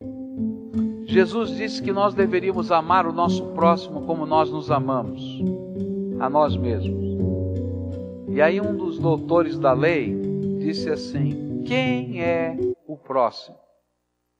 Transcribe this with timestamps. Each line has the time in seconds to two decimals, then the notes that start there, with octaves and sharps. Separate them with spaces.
0.01 C4
0.37 A3
0.73 A3
1.09 A3
1.44 C4
1.81 B2
2.17 A3
2.52 A3
2.88 C4
3.24 F#3
3.61 F#3
3.95 C4
4.32 F#4
4.68 C3
5.04 C4
5.40 F#3
5.75 G3
6.11 B3
6.47 F#2
6.83 G3
7.19 F#2
7.55 B3
7.91 B3
8.27 G3
8.63 E4
8.98 D3
9.34 E4
9.71 D3
10.06 G3
10.42 G3
10.78 B3
11.14 D3
11.49 B2
11.86 B2
12.22 C4
12.58 F#4